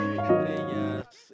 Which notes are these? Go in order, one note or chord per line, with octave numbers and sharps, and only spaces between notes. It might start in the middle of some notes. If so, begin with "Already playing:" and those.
Already playing: G#2 C#5
F5
D#3 F#3 D#5
G#2